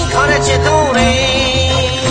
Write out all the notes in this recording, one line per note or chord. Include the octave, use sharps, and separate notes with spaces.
C#3
A#3
C#2